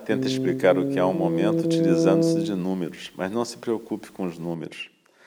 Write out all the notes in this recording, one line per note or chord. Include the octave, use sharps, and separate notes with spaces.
C3
C#3
E3
E3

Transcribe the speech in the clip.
tenta explicar o que é um momento utilizando-se de números, mas não se preocupe com os números.